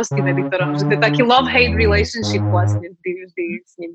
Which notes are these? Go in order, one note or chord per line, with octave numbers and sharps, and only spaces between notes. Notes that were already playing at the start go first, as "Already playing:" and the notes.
C#3
D3
E2
G#2